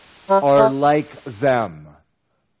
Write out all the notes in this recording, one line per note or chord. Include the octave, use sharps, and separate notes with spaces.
G3
A3